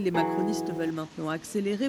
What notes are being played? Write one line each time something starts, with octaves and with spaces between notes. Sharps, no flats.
E3 F#3 G#4